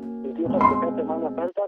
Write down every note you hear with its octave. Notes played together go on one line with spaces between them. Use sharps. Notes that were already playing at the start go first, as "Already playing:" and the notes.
Already playing: A#3 C#4 F#4
B2 G#3 C4
C6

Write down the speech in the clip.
incluso aunque sea Semana Santa,